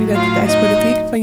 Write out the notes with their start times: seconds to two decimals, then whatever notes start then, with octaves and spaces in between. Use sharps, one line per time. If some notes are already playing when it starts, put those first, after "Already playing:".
Already playing: A2 F#3
0.14 F4 F5
0.45 D#4 D#5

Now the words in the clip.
identiteitspolitiek. Van